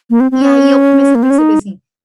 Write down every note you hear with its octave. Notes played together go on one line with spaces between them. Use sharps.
A#3
C4
C4
C#4
A#3
C4
C#4
D#4